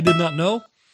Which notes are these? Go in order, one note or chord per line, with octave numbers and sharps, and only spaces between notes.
E5